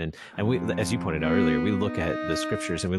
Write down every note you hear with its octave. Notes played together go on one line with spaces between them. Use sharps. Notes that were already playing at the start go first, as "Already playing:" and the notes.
F2
B3
D#4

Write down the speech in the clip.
And, and we, as you pointed out earlier, we look at the scriptures and we